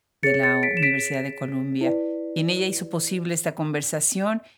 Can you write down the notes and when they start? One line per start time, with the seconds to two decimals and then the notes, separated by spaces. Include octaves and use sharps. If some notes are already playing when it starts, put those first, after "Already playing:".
0.23 G#4 C#5 A6 C#7
0.43 A6 C#7
0.63 B6 D7
0.77 E7
0.83 B6 D7
1.81 E4 B4 D5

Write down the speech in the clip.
de la Universidad de Columbia. Y en ella hizo posible esta conversación